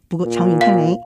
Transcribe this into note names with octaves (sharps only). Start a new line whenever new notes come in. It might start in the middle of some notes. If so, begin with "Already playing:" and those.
A#2
F5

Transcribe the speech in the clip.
不过长远看来，